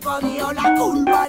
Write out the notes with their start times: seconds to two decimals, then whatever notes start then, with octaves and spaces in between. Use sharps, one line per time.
0.23 C4
0.64 D#4 F#5
1.07 F#4 G5